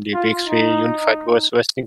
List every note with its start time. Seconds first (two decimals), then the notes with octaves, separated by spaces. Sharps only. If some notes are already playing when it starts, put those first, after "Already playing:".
0.14 F4
0.47 D#4